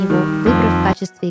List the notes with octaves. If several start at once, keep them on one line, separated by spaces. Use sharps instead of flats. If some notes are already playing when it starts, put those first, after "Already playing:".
Already playing: G3
D#3
F2